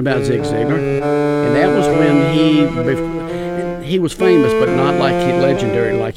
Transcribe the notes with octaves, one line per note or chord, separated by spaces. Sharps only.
C#3
D3
C#3
D3
E3
E3
F3
A3
F3
G3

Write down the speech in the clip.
about Zig Ziglar. And that was when he bef- he was famous, but not like he legendary like